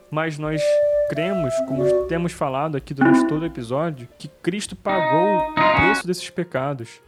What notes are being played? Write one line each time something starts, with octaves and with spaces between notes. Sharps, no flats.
D5
E5
C4
F#4 D5
C4 E4
D#4
D#4 F4
C#4 F#4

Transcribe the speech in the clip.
Mas nós cremos, como temos falado aqui durante todo o episódio, que Cristo pagou o preço desses pecados.